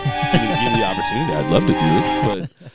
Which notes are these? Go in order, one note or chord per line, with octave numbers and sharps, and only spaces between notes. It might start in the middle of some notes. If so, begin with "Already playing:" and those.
Already playing: D4 G4
F#5 G#5
G5 A5
G#5 A#5
C4 D#4 G4
G#5 A#5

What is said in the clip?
give me give me the opportunity. I'd love to do it. But